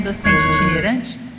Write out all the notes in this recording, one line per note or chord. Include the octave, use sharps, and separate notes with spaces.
E2 D#3 C#5 F#6 G#6 C7 C#7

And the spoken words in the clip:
docente itinerante?